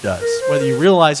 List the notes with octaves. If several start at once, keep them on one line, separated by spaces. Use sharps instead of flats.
A#4
C5
A#4